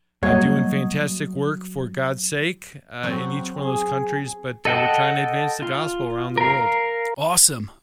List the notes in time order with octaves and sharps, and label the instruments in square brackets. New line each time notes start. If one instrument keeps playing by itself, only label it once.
[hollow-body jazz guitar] F#3 D#5 [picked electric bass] G3 A#3 [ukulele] C#5
[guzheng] F#3 C4
[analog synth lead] G#4
[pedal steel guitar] A4 D#5 F#5 G5 A5
F4
A#4 F5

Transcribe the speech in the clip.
uh, doing fantastic work for God's sake uh, in each one of those countries, but uh, we're trying to advance the gospel around the world. Awesome.